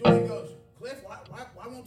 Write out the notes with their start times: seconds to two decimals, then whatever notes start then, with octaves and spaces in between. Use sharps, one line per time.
0.05 A#2 D#3 F3